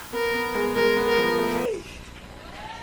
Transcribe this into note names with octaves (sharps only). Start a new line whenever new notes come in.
B3 A#4
B3
G#3
G#3 A#4
B3
A#4
F3
A3